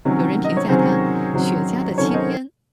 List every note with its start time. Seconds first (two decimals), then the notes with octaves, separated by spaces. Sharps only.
0.05 C3 D#3 F#3 C#4
0.44 D#5
0.57 C#5
0.69 C3 D#3 F#3 C#4 G#4 C5
1.33 C3 D#3 F#3 C#4
1.98 C3 D#3 F#3 C#4 A4 C#5
2.14 C5 D#5